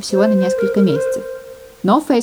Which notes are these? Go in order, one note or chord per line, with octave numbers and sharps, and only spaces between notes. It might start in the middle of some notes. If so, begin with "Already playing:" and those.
C5
C5
A#4
A#4
A#4
C5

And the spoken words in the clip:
всего на несколько месяцев. Но Фэй